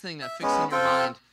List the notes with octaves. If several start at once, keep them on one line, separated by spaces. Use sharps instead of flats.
E5
G#3 B3 C#4
C4 F4 A4 G5